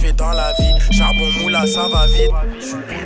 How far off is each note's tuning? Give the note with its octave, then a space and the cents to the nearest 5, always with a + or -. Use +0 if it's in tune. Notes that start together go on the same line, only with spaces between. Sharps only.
E5 -15
G3 +10
A#4 -35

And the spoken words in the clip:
fais dans la vie. Charbon moula, ça va vite.